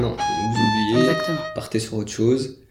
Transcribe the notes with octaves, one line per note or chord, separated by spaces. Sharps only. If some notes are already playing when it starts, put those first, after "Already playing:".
G#5
A5
D#5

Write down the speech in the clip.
non, vous oubliez, exactement. partez sur autre chose.